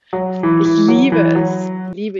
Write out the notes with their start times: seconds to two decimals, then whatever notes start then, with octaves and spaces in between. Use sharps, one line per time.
0.13 F#3
0.43 E3
0.65 E3
0.88 F#3
1.12 E3
1.35 F#3